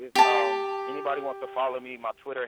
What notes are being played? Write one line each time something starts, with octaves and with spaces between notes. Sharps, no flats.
G4 A5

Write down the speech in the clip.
is um anybody wants to follow me, my Twitter